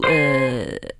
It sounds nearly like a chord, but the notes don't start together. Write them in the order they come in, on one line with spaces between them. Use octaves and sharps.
C5 C6 G#5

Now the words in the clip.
uh,